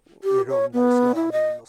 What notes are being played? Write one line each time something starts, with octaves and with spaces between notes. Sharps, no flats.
G4
C#5
B3
E4
D#5